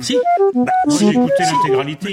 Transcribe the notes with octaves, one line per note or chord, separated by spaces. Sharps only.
B4
F5
G4
B3
F#5
D4
G#3
B3
C#5
F#5
B5
G4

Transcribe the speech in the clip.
Si bah, Moi, j'ai écouté l'intégralité.